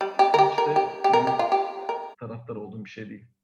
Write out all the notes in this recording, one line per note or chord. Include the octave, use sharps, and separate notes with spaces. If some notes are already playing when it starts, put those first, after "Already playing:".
G3
G4
A#4
G4
A#4
G4
G4
A#4
G4
F4
G4
A#4